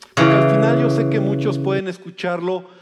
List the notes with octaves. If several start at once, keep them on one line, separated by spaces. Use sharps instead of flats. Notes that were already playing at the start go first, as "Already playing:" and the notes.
C#3 E3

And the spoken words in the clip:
porque al final yo sé que muchos pueden escucharlo